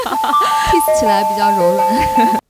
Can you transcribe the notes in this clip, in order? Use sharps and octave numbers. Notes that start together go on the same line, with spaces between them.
A5
D6
A5
A5
D#5
A5
A5
A5
C5
A5
A5
A5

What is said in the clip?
，kiss 起来比较柔软。